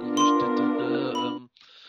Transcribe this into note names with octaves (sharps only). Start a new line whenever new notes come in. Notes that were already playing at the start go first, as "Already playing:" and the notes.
Already playing: B3 D4 F4 A#4
C6
B5